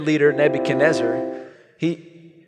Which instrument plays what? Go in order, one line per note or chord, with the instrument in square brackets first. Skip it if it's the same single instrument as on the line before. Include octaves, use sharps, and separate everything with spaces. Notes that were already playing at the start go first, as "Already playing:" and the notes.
[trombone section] C4 E4 F4 G4 C5